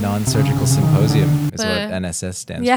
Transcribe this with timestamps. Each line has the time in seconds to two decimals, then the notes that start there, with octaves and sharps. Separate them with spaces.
0.27 C3
0.34 C#3
0.47 C#3
0.58 C3
0.71 C#3
0.82 D#3
0.93 D3
1.02 C#3
1.10 D3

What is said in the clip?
Non surgical symposium is what NSS stands Yeah.